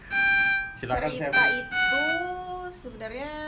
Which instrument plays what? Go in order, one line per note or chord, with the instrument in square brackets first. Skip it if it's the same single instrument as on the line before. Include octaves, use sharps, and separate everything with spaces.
[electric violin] G5
G5
F#5